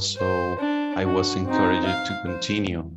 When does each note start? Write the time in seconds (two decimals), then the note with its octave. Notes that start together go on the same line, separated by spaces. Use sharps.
0.17 C5
0.59 D4
1.05 F#4
1.45 C4 D#4
1.86 F5
2.27 C5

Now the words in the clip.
So I was encouraged to continue.